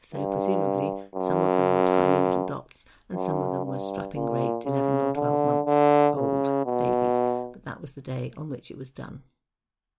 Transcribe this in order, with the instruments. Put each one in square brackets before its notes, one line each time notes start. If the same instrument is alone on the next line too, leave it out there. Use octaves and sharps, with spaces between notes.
[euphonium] G2
F#2
F#2
G2
A#2
C#3
D3
D3
C#3
B2